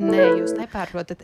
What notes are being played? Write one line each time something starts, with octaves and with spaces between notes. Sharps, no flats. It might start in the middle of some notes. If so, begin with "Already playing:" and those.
Already playing: E4
A3
C#5
B4